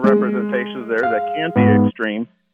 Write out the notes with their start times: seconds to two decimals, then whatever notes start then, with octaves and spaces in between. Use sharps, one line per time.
0.04 G#3
1.03 F5
1.56 G#2 B3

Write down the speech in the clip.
representations there that can be extreme